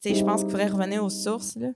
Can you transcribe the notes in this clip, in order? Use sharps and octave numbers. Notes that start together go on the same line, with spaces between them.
G3 C4 D#4 E4 G4 G#4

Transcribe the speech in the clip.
Je pense qu'il faudrait revenir aux sources, là.